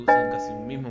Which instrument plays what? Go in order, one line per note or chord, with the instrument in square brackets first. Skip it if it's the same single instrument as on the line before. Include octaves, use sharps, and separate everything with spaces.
[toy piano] D4 B4 D#5 G#5